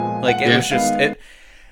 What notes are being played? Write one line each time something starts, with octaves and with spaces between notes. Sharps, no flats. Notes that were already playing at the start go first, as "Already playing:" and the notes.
Already playing: A#2 F3 G#3 B3 G#5
F#5
D#3 G#3 B3 F5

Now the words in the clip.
Like it yeah. was just it.